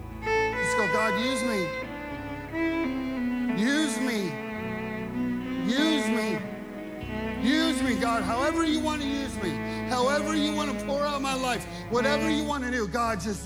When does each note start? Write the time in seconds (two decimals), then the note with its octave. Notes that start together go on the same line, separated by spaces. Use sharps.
0.23 A4
0.56 B4
1.21 C5
1.86 D4
2.51 E4
2.84 C4
3.17 B3
3.49 A3
4.15 A3
5.12 B3
5.45 C4
5.77 A3
6.41 G#3
7.07 A3
7.40 C4
8.37 E4
8.70 B3
9.02 A3
9.34 A3
10.00 G#3
10.97 G#3
11.30 F3
11.95 A3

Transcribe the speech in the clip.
Just go, God, use me. Use me. Use me. Use me, God, however you want to use me, however you want to pour out my life, whatever you want to do, God, just